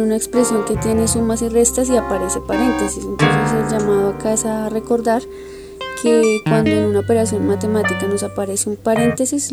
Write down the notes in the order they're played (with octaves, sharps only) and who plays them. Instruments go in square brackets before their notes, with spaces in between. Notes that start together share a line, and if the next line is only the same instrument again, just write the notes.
[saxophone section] D3 F3 A#3
[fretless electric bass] C#2 A#2 D#3 [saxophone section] F3 F#3
[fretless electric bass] E2 [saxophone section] E3 F3
[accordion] C#4 F4
[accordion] B3 C#5 G5 [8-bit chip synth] D#4
[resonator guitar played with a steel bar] D3 D#3 A#3 B3
[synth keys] C5
D#4
D6
D#3
D#4
[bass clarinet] F#3
[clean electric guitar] D5
[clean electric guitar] E2 D#5 [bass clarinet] D3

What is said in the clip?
una expresión que tiene sumas y restas y aparece paréntesis, entonces el llamado acá es a recordar que cuando en una operación matemática nos aparece un paréntesis,